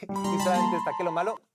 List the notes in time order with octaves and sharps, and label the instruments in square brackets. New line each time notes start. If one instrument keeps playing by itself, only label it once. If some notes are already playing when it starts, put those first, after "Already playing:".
[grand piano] G3
[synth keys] B5
[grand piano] G3 [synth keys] A#5 C6
[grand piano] G3 [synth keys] A5 B5
[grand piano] A#3 [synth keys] A#5 C6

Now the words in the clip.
y solamente destaqué lo malo,